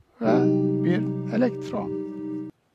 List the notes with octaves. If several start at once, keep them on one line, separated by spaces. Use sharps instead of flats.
C3 F#3 G3 D#4 G4